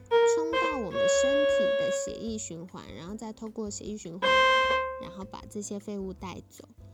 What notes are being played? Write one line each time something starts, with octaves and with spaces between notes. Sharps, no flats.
A#4
C5
C#5
C5